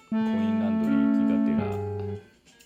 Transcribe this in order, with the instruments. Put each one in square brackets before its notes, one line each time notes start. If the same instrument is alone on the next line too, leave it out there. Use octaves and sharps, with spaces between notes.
[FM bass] A3
[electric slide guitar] C#4
G2 G3 G#4